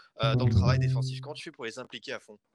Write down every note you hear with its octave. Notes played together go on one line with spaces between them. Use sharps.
C3
B2
A2
F#2
C3